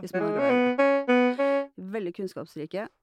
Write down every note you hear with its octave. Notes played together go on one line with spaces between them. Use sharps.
F#3
G#3
C#4
B3
C#4
B3
C#4